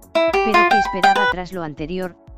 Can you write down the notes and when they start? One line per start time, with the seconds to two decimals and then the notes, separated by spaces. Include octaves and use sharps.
0.15 E4
0.33 G4
0.54 F4
0.71 G5
0.85 B5
1.03 G5
1.15 B4